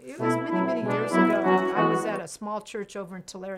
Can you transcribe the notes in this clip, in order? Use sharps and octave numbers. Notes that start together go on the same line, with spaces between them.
B2 A3 E4
F#3 A3 E4
B2 G#3 B3 D4
F#3 B3 E4
F#3 C#4 F#4
E3 G#3 B3 F#4